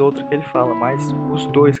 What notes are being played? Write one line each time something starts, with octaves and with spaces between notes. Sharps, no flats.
C#4
E4
D3
C4
C3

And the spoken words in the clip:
ou outra que ele fala. Mas os dois,